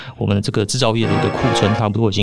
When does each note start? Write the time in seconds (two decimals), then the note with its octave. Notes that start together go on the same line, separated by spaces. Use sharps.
1.00 B2 D#3 G4 C#5 E7
1.34 A#3 C4 F4 C#5 D5 G#5